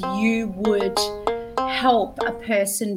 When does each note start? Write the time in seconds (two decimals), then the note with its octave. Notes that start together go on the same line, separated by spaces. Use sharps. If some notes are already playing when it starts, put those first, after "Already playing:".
0.03 C4
0.65 A#3
0.80 A#3
0.97 G#3
1.27 A#3
1.57 C4
2.21 A#3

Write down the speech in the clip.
you would help a person